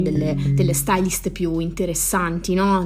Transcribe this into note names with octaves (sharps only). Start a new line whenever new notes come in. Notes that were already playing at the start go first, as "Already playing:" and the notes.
Already playing: F#3
C#3
C#3